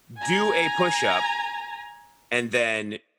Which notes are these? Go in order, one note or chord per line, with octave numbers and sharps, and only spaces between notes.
G#5 A#5